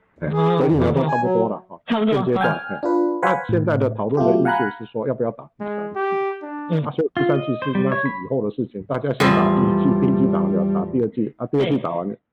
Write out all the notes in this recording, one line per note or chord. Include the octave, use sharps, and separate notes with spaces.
D#2
G#4
D#3
F2
C3
G#5
F#3
G5 G#5 F6
D4 F4 B4
B4 C5 F5 F#5 G#5 B5
A2
F#3 A3 B3 F4 G4
F5 F#5 G#5 A#5 B5 F#6
G#3
G4
D4
F4
D#5
C5
G3
C#5
B5
E2 A2 F3 G3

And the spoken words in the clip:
哎，所以疫苗都差不多了哈。差不多。现阶段，哎。那现在的讨论的 issue 是说要不要打第三季啊？嗯，啊，所以第三季是那是以后的事情，大家先打第一季，第一季打完了打第二季，啊，第二季打完了，